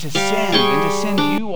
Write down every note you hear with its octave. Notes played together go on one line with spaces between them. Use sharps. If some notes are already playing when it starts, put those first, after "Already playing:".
G3 F5
G3 G#4 G5 C#6
D4